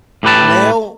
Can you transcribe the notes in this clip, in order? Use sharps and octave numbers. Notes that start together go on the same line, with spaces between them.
A2 G4 B4 A5